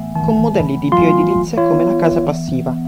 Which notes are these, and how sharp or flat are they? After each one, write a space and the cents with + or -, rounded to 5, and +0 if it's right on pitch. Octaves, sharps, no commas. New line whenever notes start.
D#3 +40 A5 -35
F#3 -5 F4 +5 C6 +0
F4 -40 C#5 +0